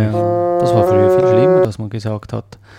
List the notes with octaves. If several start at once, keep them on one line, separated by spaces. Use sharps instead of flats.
F3
F#3
F#3